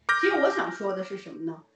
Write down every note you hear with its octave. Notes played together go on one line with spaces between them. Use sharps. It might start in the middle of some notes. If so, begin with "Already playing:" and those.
D6 F6 G6 A#6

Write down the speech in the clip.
其实我想说的是什么呢？